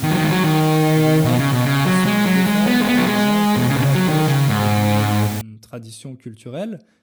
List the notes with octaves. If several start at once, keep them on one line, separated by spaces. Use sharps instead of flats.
D#3
F#3
D#3
G#3
F#3
D#3
B2
C#3
B2
C#3
F#3
G#3
F#3
G#3
B3
G#3
B3
F#3
G#3
B2
C#3
B2
C#3
F#3
D#3
C#3
G#2